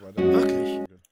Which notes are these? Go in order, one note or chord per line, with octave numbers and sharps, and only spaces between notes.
G#3 C#4 F#4